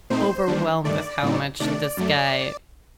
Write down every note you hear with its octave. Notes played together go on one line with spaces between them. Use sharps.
A#2 A3 C4 D#4 C5
D#2 D#3 G3 D4
G2 D#3 A3 D5
A2 F#3 C4 D#4
C3 D#3 A3 D4 D5
F#2 F#3 A3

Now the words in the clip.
overwhelmed with how much this guy